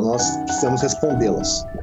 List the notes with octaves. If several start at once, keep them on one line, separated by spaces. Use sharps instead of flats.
G#5
F#2 D#3 F#5
F#5
G#5
F#5
E5
E5
F#2 D#3 F#5
E5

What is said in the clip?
nós precisamos respondê-las.